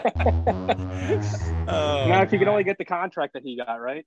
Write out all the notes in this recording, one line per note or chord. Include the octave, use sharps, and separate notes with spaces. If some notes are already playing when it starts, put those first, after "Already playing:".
E2
F#2
F#2
F#2
G#2
E2
F#2
A2
C3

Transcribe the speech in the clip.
oh, now, if you could only get the contract that he got, right?